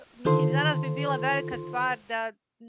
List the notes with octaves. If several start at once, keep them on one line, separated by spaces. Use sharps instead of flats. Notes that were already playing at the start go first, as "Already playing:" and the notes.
D3 D#3 F4 A4 C5 C6